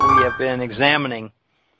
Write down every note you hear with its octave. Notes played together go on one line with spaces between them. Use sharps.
C#6
D6
G6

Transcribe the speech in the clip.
we have been examining.